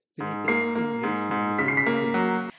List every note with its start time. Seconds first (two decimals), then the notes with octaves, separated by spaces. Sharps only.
0.20 G#2
0.48 A#3 C7
0.75 A#3
1.03 G#2
1.31 G#2
1.59 C#3 B6
1.68 C7
1.77 B6
1.86 A#3
2.14 F#3